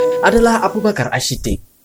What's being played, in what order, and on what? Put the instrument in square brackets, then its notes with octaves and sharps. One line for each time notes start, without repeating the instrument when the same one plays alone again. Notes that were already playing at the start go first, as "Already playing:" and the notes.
Already playing: [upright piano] B4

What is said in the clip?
adalah Abu Bakar Ashidik,